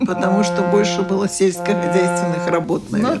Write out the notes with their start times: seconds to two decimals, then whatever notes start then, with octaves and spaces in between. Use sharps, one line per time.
0.11 F3
1.56 F3